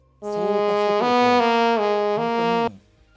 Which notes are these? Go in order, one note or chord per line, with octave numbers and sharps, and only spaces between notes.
G#3
B3
A#3
G#3
A#3